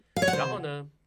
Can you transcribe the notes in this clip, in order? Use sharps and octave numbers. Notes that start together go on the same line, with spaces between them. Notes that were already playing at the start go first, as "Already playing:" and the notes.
F5
C#5
F#5
C5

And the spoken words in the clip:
然后呢，